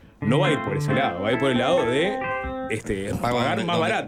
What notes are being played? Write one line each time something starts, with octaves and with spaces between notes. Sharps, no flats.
D3
A3 C4 F4 C5
D3
A3 C4 F4 C5
C4
E4 A4
C4
E4 A4
C4
G4 C5
C4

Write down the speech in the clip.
no va a ir por ese lado, va a ir por el lado de este, pagar donde- más donde- barato.